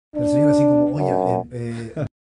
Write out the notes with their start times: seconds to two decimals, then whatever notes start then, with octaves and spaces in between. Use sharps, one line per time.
0.16 D4
0.99 F#2